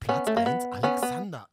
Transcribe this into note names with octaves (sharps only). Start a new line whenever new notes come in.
B3 C#4
A3
A#3
B3
B3 C#4
B3